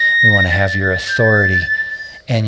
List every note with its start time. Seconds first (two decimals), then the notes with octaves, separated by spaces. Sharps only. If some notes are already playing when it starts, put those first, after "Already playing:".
Already playing: A#6
0.51 A6
1.08 G6
1.19 A6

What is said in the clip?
We want to have your authority and